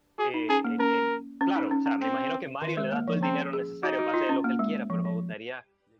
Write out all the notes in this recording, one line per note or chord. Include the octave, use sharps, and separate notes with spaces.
F#4 G#4
D#4
C#4 G#4
A#3
C#4 A#4
C#4
D#4
C#4
C#4
C4
D#3
G#3
A#3
F3
C4 C#4
G#4
D#4 F#4
F#4
F4
C#4
A#3
G#3
F3
F3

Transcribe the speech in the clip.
Eh, en, en- Claro, o sea, me imagino que Mario le da todo el dinero necesario para hacer lo que él quiera, pero me gustaría